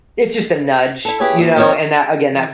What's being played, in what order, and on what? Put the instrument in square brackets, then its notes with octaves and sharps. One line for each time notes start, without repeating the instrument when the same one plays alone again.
[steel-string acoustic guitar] E4 A4
E4 G4 G#4 B4 C#5
D#2 F3
F3 C4 E4 F4 C#5 D#5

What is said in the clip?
it's just a nudge, you know, and that again, that Mhm.